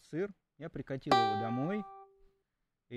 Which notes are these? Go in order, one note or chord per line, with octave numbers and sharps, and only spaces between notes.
G4